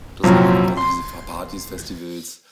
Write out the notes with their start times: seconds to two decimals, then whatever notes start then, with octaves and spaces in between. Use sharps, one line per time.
0.23 C2 F#2 A#2 F3 F#3 C4
0.77 C6